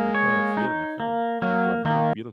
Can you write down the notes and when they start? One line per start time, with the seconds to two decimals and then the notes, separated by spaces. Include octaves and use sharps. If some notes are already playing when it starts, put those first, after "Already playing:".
Already playing: G#3 A#3
0.15 C#5
0.57 D#4
1.00 A#3
1.42 F#3 A#3
1.85 D#3 A#3